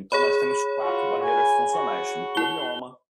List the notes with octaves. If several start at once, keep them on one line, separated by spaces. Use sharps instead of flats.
G#4 C#5 B5
F4 F#4
G#5
F#4
E4 G7